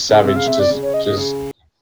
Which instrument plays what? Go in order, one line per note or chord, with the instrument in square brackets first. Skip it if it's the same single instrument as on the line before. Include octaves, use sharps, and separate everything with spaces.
[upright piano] C#3
[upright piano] C3 [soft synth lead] E5
[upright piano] C#3 [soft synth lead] F5
[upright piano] C3 [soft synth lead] E5
[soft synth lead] D5
[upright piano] C#3
[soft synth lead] C#5
D#5
D#5
[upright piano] C#3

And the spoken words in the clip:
Savage just just